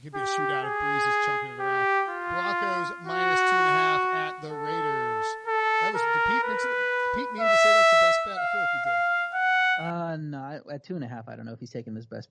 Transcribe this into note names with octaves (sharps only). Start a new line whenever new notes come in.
G4
G#4
G4
F4
F#4
A4
A4
A#4
B4
E5
F5
F5
F#5